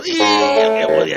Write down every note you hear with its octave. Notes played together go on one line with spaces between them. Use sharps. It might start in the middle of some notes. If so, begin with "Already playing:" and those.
G#2
C#4
A3
D#2